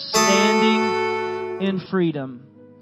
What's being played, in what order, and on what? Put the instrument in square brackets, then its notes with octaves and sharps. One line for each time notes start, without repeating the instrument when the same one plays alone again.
[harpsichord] A3 A5 D#6 [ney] F#4 [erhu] A4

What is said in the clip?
standing in freedom,